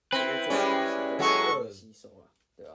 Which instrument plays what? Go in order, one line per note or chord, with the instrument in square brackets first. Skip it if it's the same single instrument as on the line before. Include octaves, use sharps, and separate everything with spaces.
[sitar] C4 [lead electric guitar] E4 B4
[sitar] G3 G#3 C#4
[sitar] F#3 G#3 F#4 [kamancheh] A4 C#6